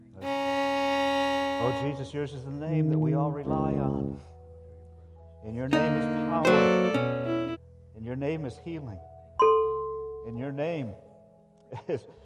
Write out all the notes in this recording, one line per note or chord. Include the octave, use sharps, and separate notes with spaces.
C#4 A#5
D#3
C#2
D3 A#3 D#4
F#3 A#3 A4 C5 D5
B2 C#4
E4
A4 C6